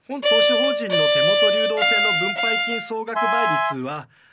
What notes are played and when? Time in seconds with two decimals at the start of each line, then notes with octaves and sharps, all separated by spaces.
0.23 D5
0.91 D5
1.78 F5
2.37 F5
3.16 E5 G#5 C6